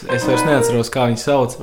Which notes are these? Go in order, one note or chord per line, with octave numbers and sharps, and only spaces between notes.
C5
G3 B3 D#4
B4
A#4